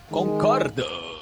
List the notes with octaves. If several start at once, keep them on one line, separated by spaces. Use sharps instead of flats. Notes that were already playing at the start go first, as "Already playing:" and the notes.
D#3 G#3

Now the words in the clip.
Concordo!